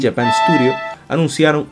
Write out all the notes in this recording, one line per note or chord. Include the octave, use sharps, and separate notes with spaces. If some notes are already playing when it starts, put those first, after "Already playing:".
E5 A5